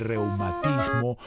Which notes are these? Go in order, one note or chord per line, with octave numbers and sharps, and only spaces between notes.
F4
F4
C#4 D#5
E5
G#4